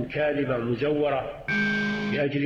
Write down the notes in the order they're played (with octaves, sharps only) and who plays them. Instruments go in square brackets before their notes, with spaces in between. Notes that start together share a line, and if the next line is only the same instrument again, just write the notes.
[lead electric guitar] D#2 G#3 [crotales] G6 C#7 D7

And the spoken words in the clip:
كاذبة مزورة لأجل